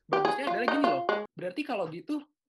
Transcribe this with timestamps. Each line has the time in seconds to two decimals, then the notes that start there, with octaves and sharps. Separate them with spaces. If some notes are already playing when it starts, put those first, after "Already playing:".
0.13 G4
0.25 G#4
0.47 F4
0.68 D#4
0.84 F4
1.09 G#3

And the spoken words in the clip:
Bagusnya adalah gini loh. Berarti kalau gitu